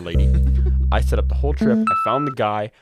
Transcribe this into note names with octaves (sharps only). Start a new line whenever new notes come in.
C2
A3
E6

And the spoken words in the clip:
lady. I set up the whole trip. I found the guy.